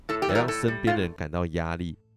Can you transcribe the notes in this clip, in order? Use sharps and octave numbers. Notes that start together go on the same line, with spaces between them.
A2 A4
G4
E3 G3
A#4
A2 A4
G3
A2 F4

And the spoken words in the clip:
来让身边的人感到压力，